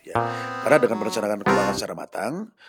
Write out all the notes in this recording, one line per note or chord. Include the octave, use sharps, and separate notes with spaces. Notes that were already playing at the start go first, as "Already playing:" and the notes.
A#2 B3 C4
F#3
C2 B3 C4 F4 F#4 A#4 A5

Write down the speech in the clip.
Ya, karena dengan perencanaan keuangan secara matang,